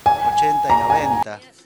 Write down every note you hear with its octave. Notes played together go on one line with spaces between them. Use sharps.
G#5
A#5
G#5